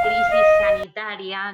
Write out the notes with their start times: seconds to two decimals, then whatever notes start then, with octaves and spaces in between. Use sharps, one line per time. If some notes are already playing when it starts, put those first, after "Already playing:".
Already playing: F5
0.31 D#5